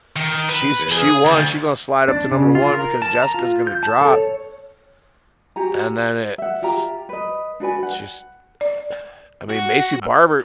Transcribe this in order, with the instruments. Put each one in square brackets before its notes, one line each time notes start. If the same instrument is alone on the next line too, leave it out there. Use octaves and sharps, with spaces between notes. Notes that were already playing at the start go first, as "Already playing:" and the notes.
[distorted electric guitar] D#3
B4
G#4
D2
[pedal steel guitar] D4
C#3
F4
A#4
A5
A#5
F4
G6
A5
A4
C#5
[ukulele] F#4 G4 G#5 A#5
E5 F#5
F4 G4 E5 A#5
B4 D#5
D4 F#4 B4 G#5
F#5
[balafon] D5
[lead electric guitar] F#4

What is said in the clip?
She's Yeah. she won. She's gonna slide up to number one because Jessica's gonna drop, and then it's just. I mean, Maycee Barber.